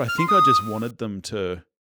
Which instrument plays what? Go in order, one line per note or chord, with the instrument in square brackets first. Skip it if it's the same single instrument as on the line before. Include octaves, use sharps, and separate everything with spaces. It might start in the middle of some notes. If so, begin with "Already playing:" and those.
[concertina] F6
C6
D#6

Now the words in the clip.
I think I just wanted them to